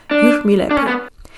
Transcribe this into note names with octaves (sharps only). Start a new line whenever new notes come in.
D4
D4
C#4
B3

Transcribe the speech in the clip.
Już mi lepiej.